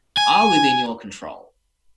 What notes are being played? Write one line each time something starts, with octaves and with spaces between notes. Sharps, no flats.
G#5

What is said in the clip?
are within your control.